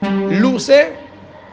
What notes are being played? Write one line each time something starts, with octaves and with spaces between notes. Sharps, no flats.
G3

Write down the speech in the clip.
luce